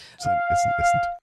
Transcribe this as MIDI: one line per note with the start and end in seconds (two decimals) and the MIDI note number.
0.22 1.13 77